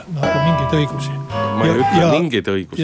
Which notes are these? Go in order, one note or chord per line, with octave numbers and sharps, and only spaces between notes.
F2 F#3 G3 E4
E1 G3
C#3 E3 B3
G#2 G#3 A#3 B3 C#5
G#2 D3 E3 G5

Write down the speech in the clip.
nagu mingeid õigusi. ma ei ja, ütle ja, mingeid õigusi.